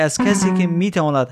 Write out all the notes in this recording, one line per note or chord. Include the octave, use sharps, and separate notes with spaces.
B3
G3
F#3